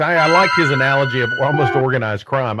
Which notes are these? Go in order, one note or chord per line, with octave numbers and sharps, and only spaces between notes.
B5 E6 F6 G6 C7
F#6
F4 G4 F#5 G5